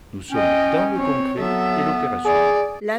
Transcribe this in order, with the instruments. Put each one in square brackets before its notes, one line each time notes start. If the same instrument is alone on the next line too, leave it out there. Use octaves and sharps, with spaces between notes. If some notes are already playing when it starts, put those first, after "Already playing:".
[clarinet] C#4 [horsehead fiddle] D#5 G5
[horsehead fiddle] C4 C#5
[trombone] F#3 [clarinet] B3 [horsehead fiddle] A4 E5
[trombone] G#4 [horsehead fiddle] D5